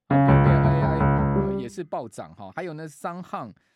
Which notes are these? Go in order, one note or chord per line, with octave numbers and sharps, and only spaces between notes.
C#3
C#2
C#2
C#2
C#2
C#2
C#2
G3